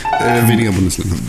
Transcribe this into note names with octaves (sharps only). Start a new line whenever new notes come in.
A5
F#5
F5
G#5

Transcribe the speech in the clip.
ähm, Weniger Bundesländer.